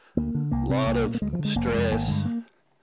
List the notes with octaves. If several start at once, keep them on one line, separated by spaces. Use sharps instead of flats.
D2 A#3
D3
C2 A#3
C3 C4
C2 A#3
A#2
A#3
D2 G#3
F3
D3
G#3
F1 A#3
G3
F2 C3 G#3
G#1 A#3
G2 D3 G#3
A#3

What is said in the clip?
a lot of stress,